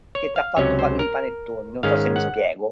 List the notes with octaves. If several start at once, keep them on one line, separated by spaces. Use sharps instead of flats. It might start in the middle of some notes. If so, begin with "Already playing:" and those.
C#5
F5
C#2 C3 F#3 C#4 C#5
C5
A#4
G#2 D#3 G#3 C#4 F5
F#5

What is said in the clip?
che ti ha fatto fallire i panettoni, non so se mi spiego.